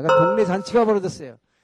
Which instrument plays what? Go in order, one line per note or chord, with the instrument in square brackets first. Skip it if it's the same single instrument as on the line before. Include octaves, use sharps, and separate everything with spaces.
[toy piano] C5 A#5 C6 E6